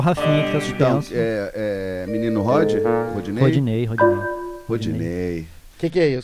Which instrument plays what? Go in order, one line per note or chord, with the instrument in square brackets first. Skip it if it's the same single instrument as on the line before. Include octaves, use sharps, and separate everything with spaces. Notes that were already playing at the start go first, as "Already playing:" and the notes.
[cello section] B2 G3 G4 [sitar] D3 [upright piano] D5 D#5
[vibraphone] A#4 D5
[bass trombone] G#2 [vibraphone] A4
[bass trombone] A#2
[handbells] F4 D5 B5 G6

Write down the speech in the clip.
Rafinha que tá Então, suspenso. é, é, menino Rod? Rodinei? Rodinei, Rodinei. Rodinei. que... O que, que é isso?